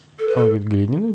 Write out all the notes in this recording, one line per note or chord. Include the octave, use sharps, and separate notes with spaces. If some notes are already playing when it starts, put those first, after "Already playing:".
A4
B4
A4